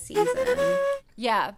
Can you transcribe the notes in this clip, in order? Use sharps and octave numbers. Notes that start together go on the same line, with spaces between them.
G#4
B4
C5
B4
C#5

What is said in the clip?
season. Yeah,